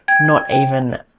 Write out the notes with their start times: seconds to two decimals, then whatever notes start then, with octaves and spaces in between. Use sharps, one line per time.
0.08 G5 G#6
0.52 G5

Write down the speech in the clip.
not even